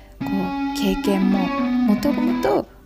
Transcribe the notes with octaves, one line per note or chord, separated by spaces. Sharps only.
C#4
E4
B3
C#4
B3
G#3
G#3
B3
E4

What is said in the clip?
こう経験ももともと